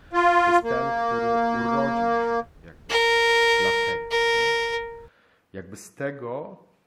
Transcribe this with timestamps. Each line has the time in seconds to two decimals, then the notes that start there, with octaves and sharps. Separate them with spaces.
0.13 F4
0.64 A#3
2.90 A#4
4.11 A#4